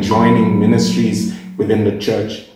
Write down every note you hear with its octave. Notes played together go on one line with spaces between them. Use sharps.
F#3 B5